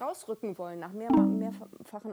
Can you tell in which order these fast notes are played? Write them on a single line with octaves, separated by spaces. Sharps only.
C4 D#4 G3